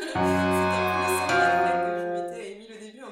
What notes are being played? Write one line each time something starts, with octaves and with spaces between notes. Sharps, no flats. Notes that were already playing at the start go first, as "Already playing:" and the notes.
F#2 F#4 C5 D#5 G#5
F3